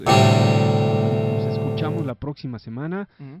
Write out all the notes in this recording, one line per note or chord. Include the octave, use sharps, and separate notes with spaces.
D2 A2 C3 G3 D4